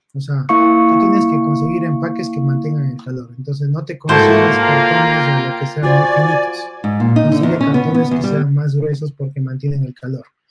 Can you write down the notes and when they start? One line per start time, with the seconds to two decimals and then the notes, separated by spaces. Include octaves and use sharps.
0.49 A#3 E4 F5 C#6 C#7
4.09 G#2 A3 A#3 E4 F#4 C5
4.62 F4 G5 A#5
5.83 F4 F#4 C5 D5 G#5
6.84 G#2
7.00 A#2
7.16 D#4
7.32 D3
7.43 E2
7.61 C#4
7.74 B3
7.95 B3
8.11 E2
8.24 G3